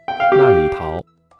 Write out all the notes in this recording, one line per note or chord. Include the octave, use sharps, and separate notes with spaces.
G5
F5
G4